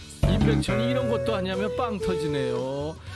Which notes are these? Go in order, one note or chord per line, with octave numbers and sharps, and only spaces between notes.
F#1 F#2 E5
C#2 C#3 D#4
B2 C#5
B4
A4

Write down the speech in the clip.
임백천이 이런 것도 하냐며 빵 터지네요.